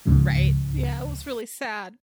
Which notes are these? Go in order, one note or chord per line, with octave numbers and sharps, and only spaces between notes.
C#2 G#2 C#3 F3